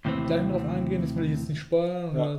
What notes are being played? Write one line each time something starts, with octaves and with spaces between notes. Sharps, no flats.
D#2 A2 C3 E3 C4